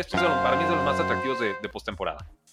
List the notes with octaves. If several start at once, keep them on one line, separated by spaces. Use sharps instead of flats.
F#2 C5 F5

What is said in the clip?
Esto es para mí es de los más atractivos de, de postemporada.